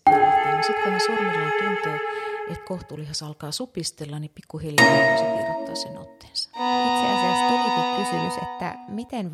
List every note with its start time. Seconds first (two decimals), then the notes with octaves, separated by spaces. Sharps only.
0.07 G#4 A4 G5
4.78 A#3 C#4 E4 A#5
6.57 B3 A#5